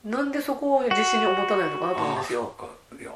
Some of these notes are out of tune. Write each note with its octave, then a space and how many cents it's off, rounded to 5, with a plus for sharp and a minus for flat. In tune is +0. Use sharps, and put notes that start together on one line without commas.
F#4 +5